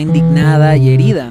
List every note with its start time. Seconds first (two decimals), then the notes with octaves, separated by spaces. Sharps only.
0.09 E3
0.42 D3
0.76 C3